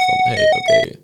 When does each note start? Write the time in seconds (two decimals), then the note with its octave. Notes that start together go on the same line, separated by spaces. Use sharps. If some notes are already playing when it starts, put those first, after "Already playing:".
Already playing: F#5
0.37 D#5
0.52 F#5
0.68 E5